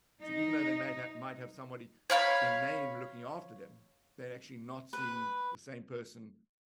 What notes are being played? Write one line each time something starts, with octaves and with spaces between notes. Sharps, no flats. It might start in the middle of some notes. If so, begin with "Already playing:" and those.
D#4
C#5 F5 B5
B4